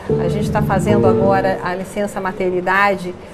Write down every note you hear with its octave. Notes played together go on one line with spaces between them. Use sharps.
D2 A4
D2
E1
D2
F3
A#2 A#4
A#2 A4
C2 A#4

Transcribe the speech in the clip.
A gente está fazendo agora a licença maternidade